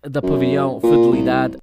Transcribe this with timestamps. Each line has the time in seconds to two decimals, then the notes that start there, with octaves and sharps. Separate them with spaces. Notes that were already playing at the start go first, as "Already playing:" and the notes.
0.23 F#2
0.83 A#2
1.12 C2